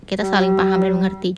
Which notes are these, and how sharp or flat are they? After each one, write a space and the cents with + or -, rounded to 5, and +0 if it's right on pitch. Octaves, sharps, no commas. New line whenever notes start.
G3 -35